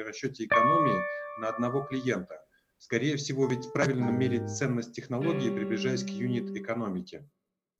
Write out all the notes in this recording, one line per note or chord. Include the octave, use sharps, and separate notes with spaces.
D5 C#6
A4
G#2 D#4 G4 A#4 G5
G3 G4 C#5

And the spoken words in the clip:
расчете экономии на одного клиента? Скорее всего, ведь правильно мерить ценность технологии, приближаясь к юнит-экономике.